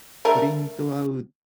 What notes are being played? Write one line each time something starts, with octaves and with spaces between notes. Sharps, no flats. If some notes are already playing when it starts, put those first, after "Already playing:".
A3 D4 A#4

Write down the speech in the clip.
プリントアウ